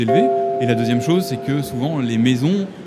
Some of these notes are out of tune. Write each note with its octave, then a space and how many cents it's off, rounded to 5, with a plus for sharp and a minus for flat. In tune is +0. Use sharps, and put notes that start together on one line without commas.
G4 +0 C5 +0 F5 -35